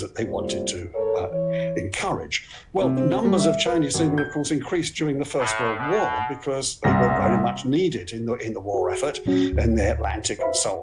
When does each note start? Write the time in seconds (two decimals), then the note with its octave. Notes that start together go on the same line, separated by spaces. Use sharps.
0.24 A2 C3 G3 A#3 F4 C5
0.95 G#2 A4 A#4 C#5
1.30 E3 C#5
2.81 C3
2.97 C4
3.25 G3
3.39 E5
3.66 B4
3.94 G#1
4.18 G6
5.38 A2
5.79 B2
6.84 F#1 C2 A#6
8.74 F#4 G#4
9.26 A#2 F#3 C#4 F#4
9.52 D2 A2
10.39 B4 C5 E5 F5 B5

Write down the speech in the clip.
that they wanted to uh, encourage. Well, numbers of Chinese seamen, of course, increased during the First World War because they were very much needed in the in the war effort in the Atlantic and so